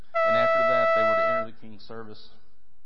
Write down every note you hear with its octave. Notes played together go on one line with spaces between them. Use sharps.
E5